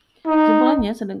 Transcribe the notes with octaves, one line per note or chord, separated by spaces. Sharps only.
D#4